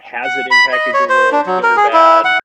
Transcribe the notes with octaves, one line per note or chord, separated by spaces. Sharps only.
F#5
B5
D#5
C#5
C5
D4
F#3
A#4
G#4
E4
F#5